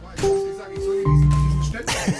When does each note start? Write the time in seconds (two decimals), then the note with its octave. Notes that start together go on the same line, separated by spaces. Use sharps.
0.23 G4
1.05 B1 D3 C6